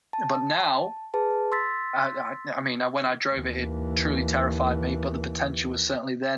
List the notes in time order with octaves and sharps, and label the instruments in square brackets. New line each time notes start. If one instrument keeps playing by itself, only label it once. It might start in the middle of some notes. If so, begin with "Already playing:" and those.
[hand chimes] A5
G#4 B4 A5
C6 E6 A6 B6
[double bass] D#2 E3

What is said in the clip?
but now I, I, I mean, when I drove it, it truly terrified me, but the potential was certainly there.